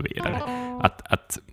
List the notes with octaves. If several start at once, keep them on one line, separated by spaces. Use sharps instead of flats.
F4
F3
B3
D4
B3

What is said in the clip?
vidare. Att, att,